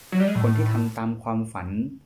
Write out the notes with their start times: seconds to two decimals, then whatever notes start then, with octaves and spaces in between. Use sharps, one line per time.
0.12 F#3
0.20 G3
0.28 G#3
0.35 A2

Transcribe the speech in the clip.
คนที่ทำตามความฝัน